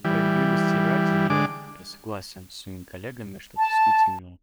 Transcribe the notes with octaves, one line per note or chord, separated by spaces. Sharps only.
E3 G3
D3 G#3 D6
A5